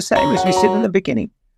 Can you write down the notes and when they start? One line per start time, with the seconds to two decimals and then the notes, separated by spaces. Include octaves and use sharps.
0.16 C#4 A#5
0.36 F#5
0.46 F#3
0.56 A#5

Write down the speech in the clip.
same, as we said in the beginning.